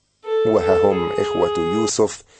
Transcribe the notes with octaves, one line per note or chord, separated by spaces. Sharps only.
A4
A4
G#4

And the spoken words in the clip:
وها هم إخوة يوسف